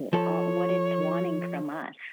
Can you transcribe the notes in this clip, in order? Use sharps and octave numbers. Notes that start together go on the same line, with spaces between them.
F3 A4 C#5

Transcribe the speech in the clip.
uh, what it's wanting from us